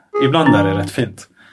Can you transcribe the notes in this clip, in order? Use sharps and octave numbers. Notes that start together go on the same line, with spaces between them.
G#4
E3
D4